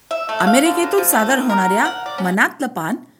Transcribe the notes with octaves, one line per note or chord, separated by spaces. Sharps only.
E5
A3
F5
D3
F#3
F3
A3
D#3
A#4
F#5
D5
C#4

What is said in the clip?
अमेरिकेतून सादर होणाऱ्या मनातलं पान